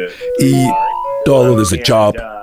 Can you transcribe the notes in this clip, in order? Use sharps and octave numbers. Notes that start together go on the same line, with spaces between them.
B4
F4
F5
A5
A#5
B5
C#5
A4
C#5
D6